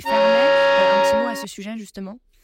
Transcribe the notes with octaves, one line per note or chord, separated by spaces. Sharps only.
C#4 A#5